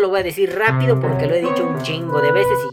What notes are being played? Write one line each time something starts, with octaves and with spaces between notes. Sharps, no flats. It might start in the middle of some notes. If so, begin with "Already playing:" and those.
C3
C3 F#3
B3 C4 C#5
C3
B4